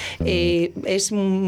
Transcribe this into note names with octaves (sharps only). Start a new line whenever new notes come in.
E2